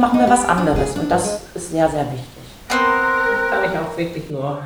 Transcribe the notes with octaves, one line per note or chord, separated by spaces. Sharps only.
D#4
G4
D4
G#4
D4
G2
G#3
B3 C4 A#4 C5 F#6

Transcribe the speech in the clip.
machen wir was anderes. Und das ist sehr, sehr wichtig. Das kann ich auch wirklich nur